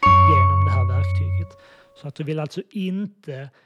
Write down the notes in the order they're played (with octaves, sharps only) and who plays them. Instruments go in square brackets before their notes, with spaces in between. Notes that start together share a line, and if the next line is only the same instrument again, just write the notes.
[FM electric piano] F#2 C#7 [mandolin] C#5